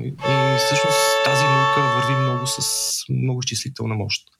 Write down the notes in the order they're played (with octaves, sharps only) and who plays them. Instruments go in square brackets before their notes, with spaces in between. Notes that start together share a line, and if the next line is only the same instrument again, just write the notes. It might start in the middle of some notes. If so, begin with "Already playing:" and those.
[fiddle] A4 C#5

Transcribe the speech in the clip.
И, и всъщност тази наука върви много с много изчислителна мощ.